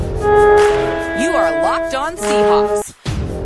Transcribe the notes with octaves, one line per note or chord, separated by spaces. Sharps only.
G#4
E4
G#3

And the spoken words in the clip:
You are Locked On Seahawks,